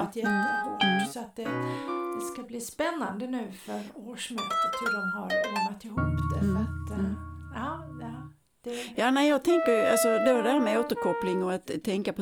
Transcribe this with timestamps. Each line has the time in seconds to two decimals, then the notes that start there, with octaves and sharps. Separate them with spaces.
0.25 G4 G#4 D#5 G6
0.81 C#3 G5 G#6
1.45 B2 C#4 D#4 B4
1.88 F4 D6
4.38 D6
4.50 E5
4.73 C5
4.86 F6
5.30 D#5
5.44 C5
5.56 A5
5.97 E2 A#2 D3 D#4 C#6 F6
9.50 E5
10.33 D4
10.96 A#4